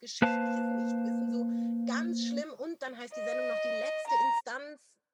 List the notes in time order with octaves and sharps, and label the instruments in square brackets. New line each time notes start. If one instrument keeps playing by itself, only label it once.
[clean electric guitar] A#3 B4 C5 F5 A5
[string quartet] D#5
A#5